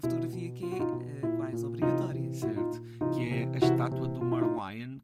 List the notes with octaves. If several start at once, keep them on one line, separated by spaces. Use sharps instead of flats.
B2 E4
B2
B2 F4
F#4
D#4 F4
B2
A#2 E4
A#2
C3 E3 D#4 F4
C3 E3
A#2 E4 F#4
D#4 F4
A#2
C3 E3 D#4 F4
C3 E3
C3 E3 E4 F#4
C3 E3
B2 F4
E4
D#4 F4